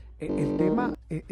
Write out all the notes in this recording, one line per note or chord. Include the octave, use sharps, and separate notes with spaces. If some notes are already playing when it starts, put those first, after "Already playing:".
G1
D#3
E1